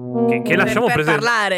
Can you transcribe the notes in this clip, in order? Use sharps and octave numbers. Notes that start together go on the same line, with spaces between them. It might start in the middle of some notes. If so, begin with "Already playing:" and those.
Already playing: B2
A#3
B2 G#3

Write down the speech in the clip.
che, che lasciamo per,